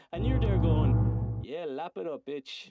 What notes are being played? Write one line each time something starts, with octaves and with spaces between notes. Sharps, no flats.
B1 A2